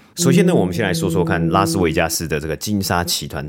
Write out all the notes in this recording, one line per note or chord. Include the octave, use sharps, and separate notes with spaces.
F3
E3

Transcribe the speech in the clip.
首先呢，我们先来说说看拉斯维加斯的这个金沙集团。